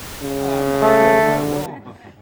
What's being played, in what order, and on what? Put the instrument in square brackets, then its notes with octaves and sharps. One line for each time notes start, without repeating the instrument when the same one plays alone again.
[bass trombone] C#3
[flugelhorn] A3
[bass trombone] D3